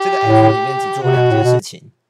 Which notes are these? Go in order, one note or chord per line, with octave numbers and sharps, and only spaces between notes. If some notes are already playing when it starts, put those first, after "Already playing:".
Already playing: G4
A2
C3 F#4
B2
A2
B2